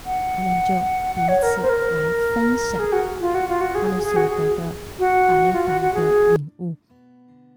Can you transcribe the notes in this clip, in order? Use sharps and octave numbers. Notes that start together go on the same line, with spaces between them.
F#5
F#5
C#5
A#4
C5
A#4
G#4
F#4
F4
F#4
F4
F#4
G#4
G#4
G#4
F#4
G#4
F#4
F4
F#4
F#4
G#4